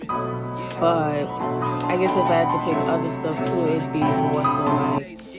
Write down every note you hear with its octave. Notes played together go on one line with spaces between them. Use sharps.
B2 F#3 A3 B5 D#6
B2 F#3 A3
B5
B2 F#3 A3 A5 C6
B5 D#6
A5 C6
B2 F#3 A3 G5 B5
B5
F#5 A5
B5
A5 C6
C3 F#3 A3
C3 F#3 A3
C3 F#3 A3 G5 B5
B5 D#6
C3 F#3 A3 A5 C6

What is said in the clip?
But I guess if I had to pick other stuff too, it'd be more so like,